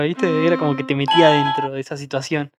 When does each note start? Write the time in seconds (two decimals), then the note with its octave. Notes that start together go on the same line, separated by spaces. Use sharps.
0.16 C4
1.08 E4 G#5 A5 F#7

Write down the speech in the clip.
¿Viste? Era como que te metía adentro de esa situación.